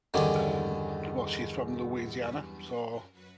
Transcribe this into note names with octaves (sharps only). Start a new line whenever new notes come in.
E2 G2 D3 D#3 C#4 D6